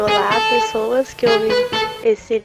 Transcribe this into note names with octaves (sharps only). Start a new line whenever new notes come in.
G#4
A4
G#4
B4
A4